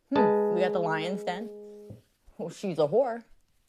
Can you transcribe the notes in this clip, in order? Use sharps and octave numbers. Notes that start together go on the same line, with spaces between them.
G#3 B4 A5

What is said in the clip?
Hmm, we got the lion's den. Well, she's a whore.